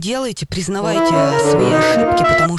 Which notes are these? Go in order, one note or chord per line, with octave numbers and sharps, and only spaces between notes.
E3
E4
C#4
A#4
D3
B2
D#4
A#3
F4
E5